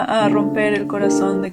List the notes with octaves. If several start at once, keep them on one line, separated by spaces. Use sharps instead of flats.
C#3 F3 A3 D4
E3 A3 D4 G4 A#4